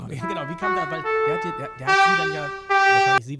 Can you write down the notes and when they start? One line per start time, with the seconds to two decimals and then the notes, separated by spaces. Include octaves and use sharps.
0.21 E4
0.62 F#4
1.04 A4
1.88 G4
2.70 G4